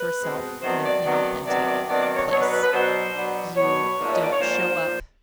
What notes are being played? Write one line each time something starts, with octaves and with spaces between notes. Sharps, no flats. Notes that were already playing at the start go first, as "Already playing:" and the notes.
Already playing: B4
B2 G#3 C4
C3 D#3 F#3 B3 D4 C5
D5
C3 D#3 F#3 B3 D4
C3 D#3 F#3 B3 D4 D5
D5
C3 D#3 F#3 B3 D4 D5
D5
C#5
B2 F#3 B3 D4 C#5
B4
B4
B4
B2 F#3 B3 D4 C5
B2 F#3 B3 D4
B2 F#3 B3 D4 C#5
G#2 F3 A#3 D4
E5
D#5
D5
C#5
G#2 F3 A#3 D4 C5
F3 A#3 D4